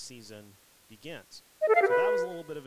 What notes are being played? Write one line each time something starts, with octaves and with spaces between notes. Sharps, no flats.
D#5
A4
F5
G4
B4